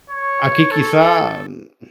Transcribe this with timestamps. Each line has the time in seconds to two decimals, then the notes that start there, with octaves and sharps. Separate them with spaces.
0.10 C#5
0.71 A4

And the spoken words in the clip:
Aquí quizá